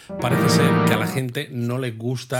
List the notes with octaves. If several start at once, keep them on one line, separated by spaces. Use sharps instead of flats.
G3
F#3
A2 E3 F3 G3 A#3 D#4
F3
F#3
F#3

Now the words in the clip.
parece ser que a la gente no le gusta.